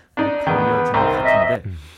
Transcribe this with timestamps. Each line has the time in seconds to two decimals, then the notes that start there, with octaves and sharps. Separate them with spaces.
0.17 D4 D#4
0.46 E2 D#3 B3
0.94 C2 D#3 C4 C5
1.24 D#5 E5